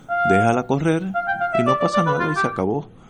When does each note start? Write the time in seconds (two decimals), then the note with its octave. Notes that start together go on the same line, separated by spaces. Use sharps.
0.10 F5
1.15 F5
1.28 G5
1.41 F5
1.54 E5
1.66 D5
1.80 D5
1.93 D5
2.07 B4
2.20 F4
2.36 G4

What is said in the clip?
Déjala correr y no pasa nada y se acabó.